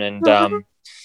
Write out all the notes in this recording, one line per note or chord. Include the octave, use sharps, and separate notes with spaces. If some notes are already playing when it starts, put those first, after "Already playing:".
E4
D4
E4
G#4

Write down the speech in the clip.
And um,